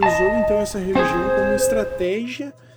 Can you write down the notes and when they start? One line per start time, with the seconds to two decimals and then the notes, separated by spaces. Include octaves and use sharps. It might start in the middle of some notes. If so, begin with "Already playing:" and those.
0.03 D#5 A5
0.95 C4 G#4 C5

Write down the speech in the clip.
usou então essa religião como estratégia